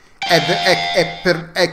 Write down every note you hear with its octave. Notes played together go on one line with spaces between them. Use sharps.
F5 G5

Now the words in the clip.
è, è, è, per,